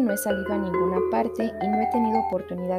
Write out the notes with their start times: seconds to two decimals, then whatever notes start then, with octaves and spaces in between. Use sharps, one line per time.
0.09 C5
0.30 C5
0.46 F#4
0.52 E4
0.74 F#4
0.88 G4
0.96 A4
1.17 A4
1.40 E5
1.61 F#5
1.73 F#5
1.82 G5
1.94 A5
2.04 A5
2.15 G5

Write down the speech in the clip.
no he salido a ninguna parte y no he tenido oportunidad